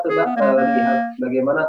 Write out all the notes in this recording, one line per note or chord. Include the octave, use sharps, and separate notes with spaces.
G#4
B3
A#3
G#3
A#3